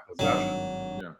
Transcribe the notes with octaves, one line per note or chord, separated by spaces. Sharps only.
G#1 G2 D#3 F#3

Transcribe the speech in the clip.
possession. Yeah.